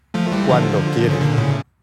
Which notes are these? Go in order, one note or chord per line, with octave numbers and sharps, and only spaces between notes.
F3 A3
E3 G3
D3 F3
C#3
A#2 D3
A2 C#3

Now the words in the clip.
cuando quiere Él.